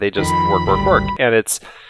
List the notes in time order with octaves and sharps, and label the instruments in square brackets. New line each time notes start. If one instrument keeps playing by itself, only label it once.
[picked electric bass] F2 D#3 [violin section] B5
[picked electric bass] G#1 D2 G3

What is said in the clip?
They just work work work. And it's